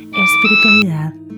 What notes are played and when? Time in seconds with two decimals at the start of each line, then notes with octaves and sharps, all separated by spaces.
0.14 D6
0.45 E6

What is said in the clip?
espiritualidad,